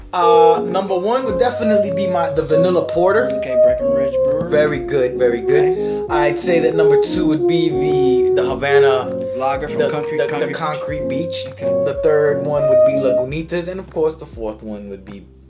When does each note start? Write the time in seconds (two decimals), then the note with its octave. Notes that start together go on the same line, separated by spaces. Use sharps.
0.22 A#4
0.54 F3 A#3 C#4 G#4
0.87 C5
1.20 C#3 G#3 C#4 C5
1.53 D#5
1.84 C#3 G#3 C#4 C#5
2.51 C3 F#3 C4 C#5
2.83 D#5
3.14 C#3 G#3 C4
3.47 D#5
3.80 D#3 A#3 C#4 C#5
4.13 C5
4.45 A#2 F3 G#3 C#4 F4
5.10 D#3 G#3 C4 F#4
5.43 F#4
5.75 D#3 G#3 C4 G#4
6.08 F4
6.41 C#3 F#3 A#3 C#4 F#4
6.73 G#4
7.05 F3 A#3 C#4 D#4
7.38 F4
7.70 D#3 A#3 C#4 F#4
8.35 F3 A#3 C#4
8.69 G#4
9.00 A#2 F#3 A#3 C#4 C5
9.66 A#2 F3 G#3 C4 A#4
10.32 C#3 F3 C4
10.63 C5
10.97 F3 A#3 C#4
11.61 A#2 F#3 C4 C#5
11.94 C#5
12.27 A#2 F#3 C#4
12.58 D#5
12.92 C#3 G#3 C#4 D#5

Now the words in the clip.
Uh, number one would definitely be my the vanilla porter. Okay, Breckenridge Brewer. Very good, very good. Okay. I'd say that number two would be the the Havana Lager from the, Concrete, the, Concrete the Beach. beach. Okay. The third one would be Lagunitas, and of course the fourth one would be